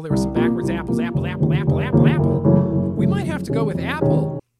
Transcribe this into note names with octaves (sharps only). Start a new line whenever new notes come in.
C2
C3 F3 A#3
C2
C3 F3 A#3
F1
D#2 C#3 F3 A#3
F1
D#2 C#3 F3 A#3
F#1
F#2 C#3 E3 A3
F#1
F#2 C#3 E3 A3
F2
C3 D#3 G#3 C#4
F2
C3 D#3 G#3 C#4